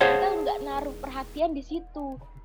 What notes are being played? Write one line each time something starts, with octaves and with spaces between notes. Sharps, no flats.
G#4 C5 C#5 F5 F#5 A5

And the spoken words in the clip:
kita nggak naruh perhatian di situ